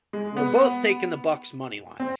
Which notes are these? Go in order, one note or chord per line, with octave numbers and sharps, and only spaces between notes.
G#3
B3
C4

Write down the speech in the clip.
We're both taking the Bucks money line.